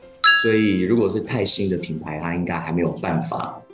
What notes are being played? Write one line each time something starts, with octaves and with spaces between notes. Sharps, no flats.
E6 G#6 F7